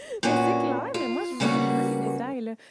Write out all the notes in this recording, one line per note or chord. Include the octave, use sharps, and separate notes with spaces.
A#2 B3 C#4 D4 F#4
F4
C#3 G3 A#3 B3 F4 F#4